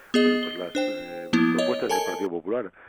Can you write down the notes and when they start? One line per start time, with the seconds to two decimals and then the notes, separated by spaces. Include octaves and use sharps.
0.14 B3 G#4 D#5
0.43 G7
0.75 D4 C5 G5
1.33 F3 A#3 B3 E4
1.58 C#5 D#5
1.89 A4 A#4 G#5 A5 G#6